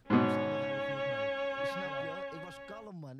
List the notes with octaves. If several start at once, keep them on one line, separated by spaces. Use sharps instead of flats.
G#2 B2 C#4 C#5